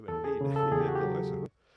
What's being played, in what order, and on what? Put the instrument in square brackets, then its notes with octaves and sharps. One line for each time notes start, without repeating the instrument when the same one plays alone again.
[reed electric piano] E2 A4
G#4
C#3
A4
E2 G#4
G4
F#4
G4
F#3